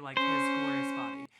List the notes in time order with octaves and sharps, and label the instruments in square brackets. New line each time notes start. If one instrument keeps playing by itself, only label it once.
[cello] C#4 [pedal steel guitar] C5